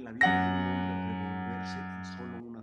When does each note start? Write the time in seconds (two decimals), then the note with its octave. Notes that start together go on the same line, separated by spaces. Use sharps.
0.21 F#2 F#5 A#6